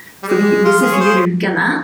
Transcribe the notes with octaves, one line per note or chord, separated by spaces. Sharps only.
G3
G#3
F4
G#4
C#5
C5